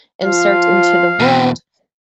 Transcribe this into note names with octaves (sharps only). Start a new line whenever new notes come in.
F3 F4 F5
E2 B2